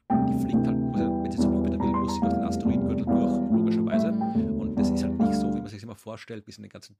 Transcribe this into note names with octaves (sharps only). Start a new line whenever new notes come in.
E1 D2 C3 G3 G5
D2 C3 E3
E2 E3 G3
E1 E2 E3 G3
E2 E3 G3 A#5
C6
A#5
F1 E2 E3 G3 F5
F1 E2 C3 G3
E1 E2 E3 G3 F5
A1 A2 F3
A1 A2 G3 E5
G5
E1 D2 D3
E2 E3 G3
D2 D3 G3 F5